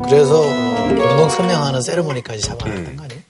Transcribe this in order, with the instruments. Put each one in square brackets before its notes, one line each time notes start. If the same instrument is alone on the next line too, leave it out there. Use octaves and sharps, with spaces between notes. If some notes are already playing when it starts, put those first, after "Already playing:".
Already playing: [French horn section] B3
[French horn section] B3 [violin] E5
[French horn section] A#3
[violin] C#5
F#4
[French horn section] F#3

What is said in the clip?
그래서 어, 공동 서명하는 세레모니까지 잡아놨던 거 아니에요?